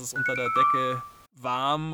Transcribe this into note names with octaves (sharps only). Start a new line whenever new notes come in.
F#6
C#7
D7
E6
D6